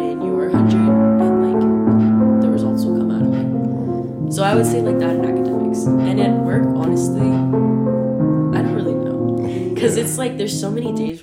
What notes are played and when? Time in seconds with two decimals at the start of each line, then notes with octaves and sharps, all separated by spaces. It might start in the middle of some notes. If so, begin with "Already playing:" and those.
Already playing: C4 F4
0.21 F#3
0.54 A2
0.87 C#4
1.20 F#4
1.54 A3
1.87 A2
2.20 C4
2.54 A2
2.87 F3
3.20 C3
3.53 A#3
3.87 F4
4.20 D#3
4.53 A#2
4.86 C4
5.19 F#4
5.53 A3
5.86 C3
6.19 A#3
6.53 C3
6.86 F3
7.20 C3
7.53 A3
7.86 C4
8.20 D#3
8.52 A#2
8.86 C4
9.19 A#2
9.52 F#3
9.86 D#3
10.19 C4
10.52 D#3
10.85 A3